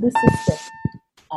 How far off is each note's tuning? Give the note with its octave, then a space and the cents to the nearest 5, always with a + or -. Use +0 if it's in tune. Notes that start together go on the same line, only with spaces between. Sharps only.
A5 +30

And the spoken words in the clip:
this system. I